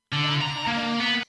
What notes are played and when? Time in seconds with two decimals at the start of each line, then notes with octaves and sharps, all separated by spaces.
0.13 D3
0.41 A#5
0.67 A#3
1.00 B3